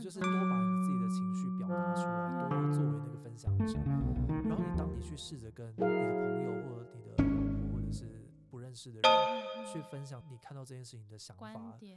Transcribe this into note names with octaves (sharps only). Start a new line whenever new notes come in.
F#3 D6
F3
D3
G2
A3
D2
C#3
B1
B1
D#3
A3
F3
D#2
F#3 E4 G#4 A#4 F5
G#1 C#4
C5 D#5 A5 D#6 D#7